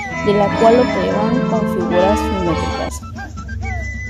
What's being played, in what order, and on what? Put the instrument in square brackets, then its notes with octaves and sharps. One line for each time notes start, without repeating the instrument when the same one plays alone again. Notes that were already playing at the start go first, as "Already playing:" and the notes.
[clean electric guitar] E3 G#3 B3 [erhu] E4
[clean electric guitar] F2 [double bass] G#3 D#4 [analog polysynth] C#4 A6
[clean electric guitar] E3 F#3 [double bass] A3 [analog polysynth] C5
[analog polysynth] D#4 [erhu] A4 [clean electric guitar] E5 G#5 A5
[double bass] F2 [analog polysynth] C4 C#6